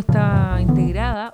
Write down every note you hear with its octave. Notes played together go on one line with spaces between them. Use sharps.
A#2 C#3 F3
F2 G#2 C3 E3
B1 A2
B1 D3 E3 B3
B1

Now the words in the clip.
está integrada